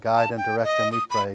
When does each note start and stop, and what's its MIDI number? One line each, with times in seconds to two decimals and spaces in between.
0.16 0.30 81
0.37 0.56 79
0.64 0.91 75
0.92 1.04 87
1.10 1.21 83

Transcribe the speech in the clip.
guide and direct them, we pray.